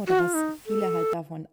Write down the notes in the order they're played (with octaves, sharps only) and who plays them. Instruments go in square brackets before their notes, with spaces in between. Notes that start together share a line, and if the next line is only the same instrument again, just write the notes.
[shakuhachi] F#4
F4
D#4
A4